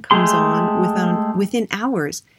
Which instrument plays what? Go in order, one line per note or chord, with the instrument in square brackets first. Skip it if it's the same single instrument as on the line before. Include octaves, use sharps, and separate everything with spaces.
[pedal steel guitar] G#3 A3 G4 G#4 C6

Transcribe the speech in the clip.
comes on within, within hours.